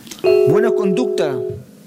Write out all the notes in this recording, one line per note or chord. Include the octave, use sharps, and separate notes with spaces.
F#4 G#4 E5